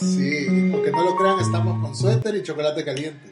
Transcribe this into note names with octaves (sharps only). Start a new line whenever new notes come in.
F#3
C7
F#3
G#4
A#5
C#6
A2
B2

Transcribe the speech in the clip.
Sí, aunque no lo crean, estamos con suéter y chocolate caliente.